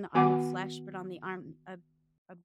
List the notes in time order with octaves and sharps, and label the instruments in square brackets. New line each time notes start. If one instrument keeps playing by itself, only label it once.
[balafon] D#3 B3 F#4 F#5 G#5 D6